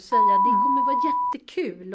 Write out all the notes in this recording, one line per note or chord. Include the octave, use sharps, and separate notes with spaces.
B5